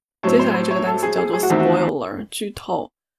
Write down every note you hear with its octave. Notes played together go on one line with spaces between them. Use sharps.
A2 F#3 C4 C#5
C5
C5
C#5
A4
G#4
G#4
G#4
F#4
E2 D#3 A3 C4
F#4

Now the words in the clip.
接下来这个单词叫做 spoiler，剧透。